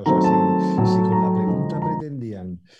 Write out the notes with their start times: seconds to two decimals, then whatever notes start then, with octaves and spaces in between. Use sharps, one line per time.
0.06 D#3 F#3 A3 C4 A#5
0.24 A5
0.77 A2 F#3 A3
1.12 A#5
1.46 D3 F3 G#3
1.72 A5
1.82 A#5